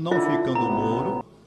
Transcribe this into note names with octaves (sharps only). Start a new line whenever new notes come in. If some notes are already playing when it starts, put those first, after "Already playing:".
D3 D4 E4 F4 E5
A1 C3 B3 A#5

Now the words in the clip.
não ficando Moro,